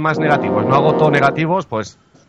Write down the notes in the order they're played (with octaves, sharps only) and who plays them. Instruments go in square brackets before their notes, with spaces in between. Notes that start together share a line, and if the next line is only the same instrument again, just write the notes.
[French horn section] C3 F3 F#3 A#3 D#4 A#4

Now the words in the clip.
más negativos no hago todo negativos, pues.